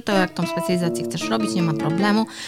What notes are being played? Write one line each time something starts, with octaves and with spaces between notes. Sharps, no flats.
E4
D#4
E4
A#2
A2 D#4
D#4
D4
C#4
C#4
C4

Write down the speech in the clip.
to jak tą specjalizację chcesz robić, nie ma problemu,